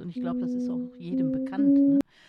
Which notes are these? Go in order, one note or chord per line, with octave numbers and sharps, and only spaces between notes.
B3
C4
C#4